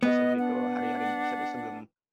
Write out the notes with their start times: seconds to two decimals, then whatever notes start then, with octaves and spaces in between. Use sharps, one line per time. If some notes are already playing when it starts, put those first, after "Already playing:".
0.03 B3 D#5
0.38 D4 F#5